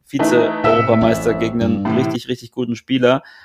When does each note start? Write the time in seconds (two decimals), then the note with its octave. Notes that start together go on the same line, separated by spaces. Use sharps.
0.19 E3 A3 D#4
0.64 A2 C3 E5 E6
1.01 A1 F2
1.61 G2
1.85 A2 C3 D#3 E3